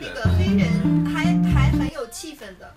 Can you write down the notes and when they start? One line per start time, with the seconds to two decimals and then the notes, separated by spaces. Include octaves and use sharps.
0.25 F2
0.47 G3
0.62 E3
0.85 D4
1.24 F3
1.51 C2
1.73 D4